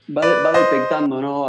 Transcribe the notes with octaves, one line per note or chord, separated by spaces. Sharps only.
B4 D5
C5 D#5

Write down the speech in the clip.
va, detectando ¿no?